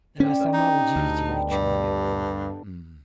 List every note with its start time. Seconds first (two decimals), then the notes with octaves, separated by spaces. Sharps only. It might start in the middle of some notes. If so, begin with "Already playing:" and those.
0.20 C4 C#4 D5
0.54 D#4 G4
0.96 D2 A4
1.28 D#3 G3 B3
1.51 G2 D3